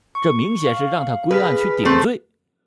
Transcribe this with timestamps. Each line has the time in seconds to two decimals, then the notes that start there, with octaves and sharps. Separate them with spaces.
0.15 C#6
0.67 F5
1.31 G#4 B4 F6 B6
1.85 A3 C4